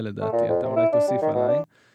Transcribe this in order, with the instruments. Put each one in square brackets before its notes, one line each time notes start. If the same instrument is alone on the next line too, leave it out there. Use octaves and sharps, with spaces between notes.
[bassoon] A3
A#2
F2
C3
E4
D4
G3
D#3
B2
D4